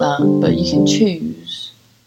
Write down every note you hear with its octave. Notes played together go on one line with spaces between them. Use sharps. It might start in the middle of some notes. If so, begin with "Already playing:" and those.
Already playing: C5
D3 G3
E2
D3 G3